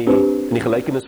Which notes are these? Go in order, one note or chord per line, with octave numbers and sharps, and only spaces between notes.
C4 D4 G4 B4 C5